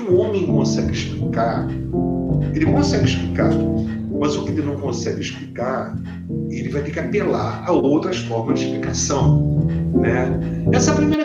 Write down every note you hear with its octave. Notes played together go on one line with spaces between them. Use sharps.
G2
D3 A3 E4
F1
F2 E3 A#3
C2
C3 F3
G1
F2 C3 G3 D4
F2
D3 A3 E4 A#4
A2
G3 D4 A4
G2
E3 A#3 F4
C3
F3 A3
F2
D3 A3 E4 A#4
E2
C3 F3 A3
A2
G3 A#3 F4 A4
A#2
G3 C4 E4
E1
D2 D3
E2
E3 G3 C4 F4
A1
G2 E3 G3 A#3